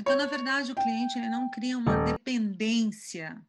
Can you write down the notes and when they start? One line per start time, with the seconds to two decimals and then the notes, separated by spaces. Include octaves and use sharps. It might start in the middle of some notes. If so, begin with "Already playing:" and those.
0.06 C#5
0.77 G5
1.87 D#1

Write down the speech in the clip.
Então, na verdade, o cliente ele não cria uma dependência.